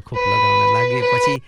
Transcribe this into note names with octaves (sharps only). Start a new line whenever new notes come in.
B4
B4